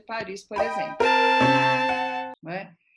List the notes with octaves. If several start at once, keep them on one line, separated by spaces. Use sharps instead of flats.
D#5 G5 B5
C4 A#4 A5
C3 C#4
F#5